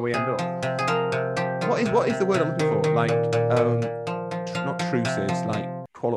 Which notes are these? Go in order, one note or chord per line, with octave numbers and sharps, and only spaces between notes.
C3 G#4
F3
C3
G#4
F3 A#4
C3
F3 G4
D#3 F4
C3
C3
C3
D#3
D#3
A#2
A#2
A#2
A#2
F3
F3
F3 F5
F3
C3
F3
F3